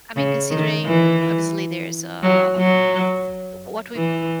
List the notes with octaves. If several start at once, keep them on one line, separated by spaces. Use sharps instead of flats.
C#3
D#3
E3
F#3
F#3
E3